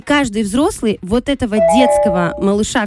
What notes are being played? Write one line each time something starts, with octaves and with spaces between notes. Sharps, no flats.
E5
G#5
D5